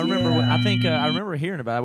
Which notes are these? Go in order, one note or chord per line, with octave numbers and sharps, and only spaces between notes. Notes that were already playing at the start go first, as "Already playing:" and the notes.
Already playing: B3
A#2
G3
G3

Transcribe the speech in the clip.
remember. Yeah. I think uh, I remember hearing about it.